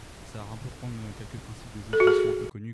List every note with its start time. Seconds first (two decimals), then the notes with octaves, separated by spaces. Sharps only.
1.93 A4
2.00 F#4
2.07 G#4